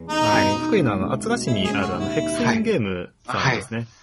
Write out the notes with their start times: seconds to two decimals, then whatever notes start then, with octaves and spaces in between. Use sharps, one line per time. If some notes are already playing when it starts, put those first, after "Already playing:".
Already playing: E2
0.09 A3 D#4
0.32 B2
0.55 D#4
0.78 C#2
1.01 A3
1.24 B2
1.47 G#3 E4
1.65 G#4
1.70 C#3
1.82 F#4
1.93 D#2
1.99 E4
2.16 D#2
2.39 G#3